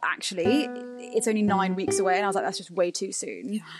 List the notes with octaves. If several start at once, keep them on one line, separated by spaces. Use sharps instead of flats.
B3
F#3
G4